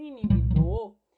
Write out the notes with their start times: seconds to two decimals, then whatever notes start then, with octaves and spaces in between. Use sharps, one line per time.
0.24 G#3
0.30 C2 A#2 F3 G3
0.51 F#3
0.56 D#3 F3